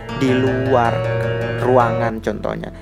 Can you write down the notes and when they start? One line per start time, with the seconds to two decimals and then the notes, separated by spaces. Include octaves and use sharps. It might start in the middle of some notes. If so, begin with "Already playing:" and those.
Already playing: A#2
0.09 A#3
0.27 A#2
0.47 A#2
0.66 A#2
0.85 F#3
1.04 A#2
1.23 A#2
1.41 A#2
1.61 A#2
1.80 F#3